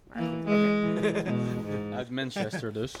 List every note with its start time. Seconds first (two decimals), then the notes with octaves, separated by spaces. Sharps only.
0.14 E3 A#3
0.44 G#3
0.82 E3
1.25 B2 G#3
1.63 G#2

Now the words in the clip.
Maar goed, oké. Uit Manchester dus.